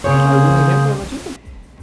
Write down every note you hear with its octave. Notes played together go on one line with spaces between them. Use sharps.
C#3 A#3 C4 G#4 C5 C#5